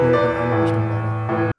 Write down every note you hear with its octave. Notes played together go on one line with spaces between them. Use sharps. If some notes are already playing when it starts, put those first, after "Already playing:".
Already playing: E2 E3 B4
D5
A2 E3
A2 E3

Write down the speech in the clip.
nur noch in eine Richtung leider.